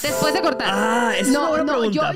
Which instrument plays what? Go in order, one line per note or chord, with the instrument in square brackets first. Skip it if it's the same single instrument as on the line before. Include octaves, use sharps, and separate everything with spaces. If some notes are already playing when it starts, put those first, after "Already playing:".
[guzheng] A3 B3 G4 [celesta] C5 E5 F6
[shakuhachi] B4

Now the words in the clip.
Después de cortar. Ah, es una buena pregunta.